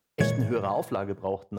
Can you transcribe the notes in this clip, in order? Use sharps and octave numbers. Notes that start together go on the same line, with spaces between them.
A#2 D#3 E3 G#3 C#5 G#6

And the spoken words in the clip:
echt eine höhere Auflage brauchten.